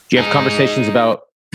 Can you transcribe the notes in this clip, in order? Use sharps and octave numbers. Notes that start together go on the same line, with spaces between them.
D#4 G#4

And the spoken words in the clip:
Do you have conversations about